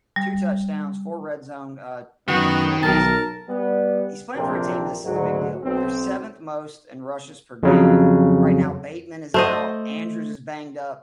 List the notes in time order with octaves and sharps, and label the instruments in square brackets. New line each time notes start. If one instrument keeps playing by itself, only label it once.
[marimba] G3
[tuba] F#2 [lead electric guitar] D#3 [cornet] B3 [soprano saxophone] F#4
[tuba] B1 [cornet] A#4 [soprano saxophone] A5
[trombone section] G3 B3
A#1 F2 C3 C4 D4 A#4
D2 G#2 F#3
B1 C4
[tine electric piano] F2 C#3 F#3
[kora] A3 C5 D#5